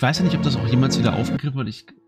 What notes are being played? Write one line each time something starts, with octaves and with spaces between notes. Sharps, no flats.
F2 C#3 F3 A3 A#4 C#5
F#2 D#3 A3 C4 C#5 F5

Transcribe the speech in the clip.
weiß ja nicht, ob das auch jemals wieder aufgegriffen wird, ich